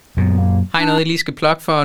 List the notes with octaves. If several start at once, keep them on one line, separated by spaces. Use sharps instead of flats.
F#2 A#2 B3
A#3
D4